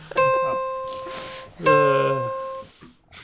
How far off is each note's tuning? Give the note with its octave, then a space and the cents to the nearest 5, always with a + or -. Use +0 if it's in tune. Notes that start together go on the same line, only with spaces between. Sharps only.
C5 +5
C5 +25